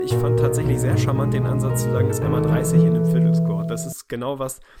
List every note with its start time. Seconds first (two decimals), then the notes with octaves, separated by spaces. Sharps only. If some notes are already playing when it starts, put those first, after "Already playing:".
Already playing: F#4
0.10 A#2 A#4
0.37 B1
0.64 B1
0.89 G#2
1.15 G#3
1.42 G#3
1.69 G#3 A#4
1.96 G#2
2.09 A4
2.21 G#1
2.48 E3 A4
2.74 E3